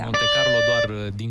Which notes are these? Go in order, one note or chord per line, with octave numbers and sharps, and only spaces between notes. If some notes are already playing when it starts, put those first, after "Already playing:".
D5